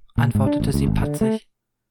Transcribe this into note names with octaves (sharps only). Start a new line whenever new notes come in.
A#2
G#2
D4
A1
C#2
G#1
D3
A3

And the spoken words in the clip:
antwortete sie patzig.